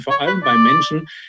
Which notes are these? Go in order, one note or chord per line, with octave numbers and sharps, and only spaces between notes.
C#5
B4
D5